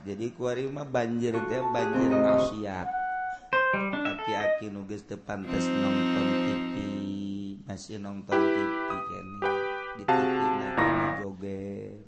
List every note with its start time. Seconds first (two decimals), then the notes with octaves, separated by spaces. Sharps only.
1.34 F4 F#4 A4 C#6
1.62 A5
1.78 G4 G#4 F#5
1.93 D#2 C3 C4
2.09 D#2 A2 F4 D#5
2.29 D2 A3 C6 C#6 D#6
2.86 F#5
3.53 C5
3.74 G3
3.93 D4
4.05 E5
4.19 A4
4.40 D#5
5.45 F3 C4 D#4
8.32 E4 G4 B4
8.90 D#6
9.42 G4 B4 G5
10.08 C3 F#4 G#4 F5 A5
10.77 G1 A#2 E4 A#5 C#6 A#6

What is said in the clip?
Jadi kuari mah banjir teh banjir maksiat aki-aki nuges pantes nonton TV masih nonton kipi kene. Di TV nage nu joge